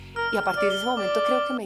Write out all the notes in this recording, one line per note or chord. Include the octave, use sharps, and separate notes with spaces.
A#4 F6
F6
D5
G7
D5 D6
D6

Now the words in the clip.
Y a partir de ese momento creo que me